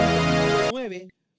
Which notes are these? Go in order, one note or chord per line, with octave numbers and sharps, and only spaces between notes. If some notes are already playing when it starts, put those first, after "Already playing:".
Already playing: E2 C#3 E3 G#3 D#5 F5